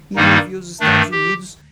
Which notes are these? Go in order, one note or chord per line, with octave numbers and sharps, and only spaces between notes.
G2 D#3 G3 A#3 D#4
G2 D#3 A3 D4
G4